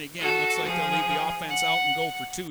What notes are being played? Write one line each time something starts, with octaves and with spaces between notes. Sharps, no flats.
F#4 A4
F3 G#4
F#5